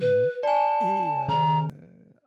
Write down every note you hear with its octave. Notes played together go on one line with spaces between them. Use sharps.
B4
D5 G#5 A5
D#3 A#5